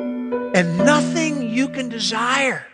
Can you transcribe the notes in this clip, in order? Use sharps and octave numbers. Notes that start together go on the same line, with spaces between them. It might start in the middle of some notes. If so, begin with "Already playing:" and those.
Already playing: B3 F#4 A4 D5
B4
E3 B3 F#4 D5